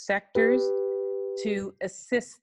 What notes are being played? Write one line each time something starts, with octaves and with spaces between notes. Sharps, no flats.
G4 B4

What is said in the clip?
sectors to assist